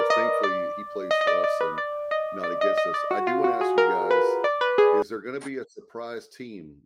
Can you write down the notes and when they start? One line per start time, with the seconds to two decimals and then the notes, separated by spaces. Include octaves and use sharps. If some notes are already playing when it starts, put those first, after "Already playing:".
Already playing: A#4 B4 D5
0.10 D#5
0.43 D5
1.11 D#5
1.21 D#5
1.27 D5
1.44 D5
1.61 B4
1.78 D5
2.11 D#5
2.44 D5
2.61 D#5
2.78 D#5
2.94 D5
3.11 F#4
3.27 F4
3.44 F#4
3.61 G#4
3.78 A#4
4.11 B4
4.44 D5
4.61 B4
4.78 G#4